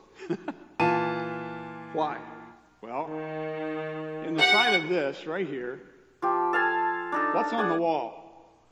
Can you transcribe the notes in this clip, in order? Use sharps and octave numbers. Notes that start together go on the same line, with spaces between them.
A#2 E3 F4 A5 D#7
D#3
G4 F#5
F3 G4
A4 F5 G#5 A5
D4 D#4 A4
G#4 D5 F#5 D#6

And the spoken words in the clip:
it. Why? Well, in the sight of this right here, what's on the wall?